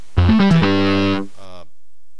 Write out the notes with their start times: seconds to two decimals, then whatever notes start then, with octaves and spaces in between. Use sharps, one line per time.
0.17 F2
0.29 A3
0.40 G3
0.51 E3
0.62 G2